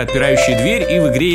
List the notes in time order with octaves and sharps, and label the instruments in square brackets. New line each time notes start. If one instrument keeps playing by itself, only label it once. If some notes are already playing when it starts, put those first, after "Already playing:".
[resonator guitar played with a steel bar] C5
[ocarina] B4
[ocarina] C5 [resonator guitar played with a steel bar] D5
[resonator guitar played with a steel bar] E5
E5
D5